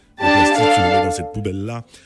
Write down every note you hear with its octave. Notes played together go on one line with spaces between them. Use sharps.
D4 G4 A5
D4 A4 F5